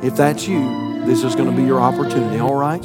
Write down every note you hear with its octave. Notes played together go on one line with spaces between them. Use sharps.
A2
B5
E4
F#3
F4
D3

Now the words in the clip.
If that's you, this is going to be your opportunity, all right?